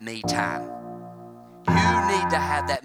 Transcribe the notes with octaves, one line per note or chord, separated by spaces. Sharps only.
A#1
F2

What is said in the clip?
me time. You need to have that